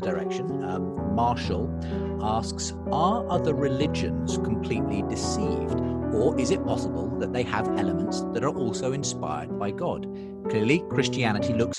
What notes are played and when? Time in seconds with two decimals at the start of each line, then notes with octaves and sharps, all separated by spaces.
0.01 F#3 G4
0.25 F#4
0.49 C#3 G4
0.73 A4
0.97 E2
1.44 E2
1.91 G3
2.39 G3
2.86 G3 D5
3.10 C#5
3.34 B2 C#5
3.58 C#5
3.81 E2 B4
4.29 F#3 G4
4.76 C#3 E4
5.00 F#4
5.23 E2 F#4
5.42 A4
5.46 G4
5.70 B2 E4
6.02 D4
6.18 B2
6.33 C#4
6.65 B2 C#4
7.12 F#3
7.60 F#3 F#4
7.68 E4
7.76 D4
7.83 E4
8.07 F#3 F#4
8.55 F#3 G4
9.02 B2
9.49 G3
9.97 G3
10.44 G3 A4
10.91 B2
11.39 F#2 D5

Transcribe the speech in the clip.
direction. Um, Marshall asks: Are other religions completely deceived, or is it possible that they have elements that are also inspired by God? Clearly, Christianity looks